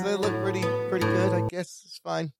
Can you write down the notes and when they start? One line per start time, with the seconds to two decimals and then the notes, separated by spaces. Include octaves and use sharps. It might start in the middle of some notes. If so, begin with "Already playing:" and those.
Already playing: F#3
0.23 A2
0.62 B3
1.01 A2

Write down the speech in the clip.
They look pretty, pretty good. I guess it's fine.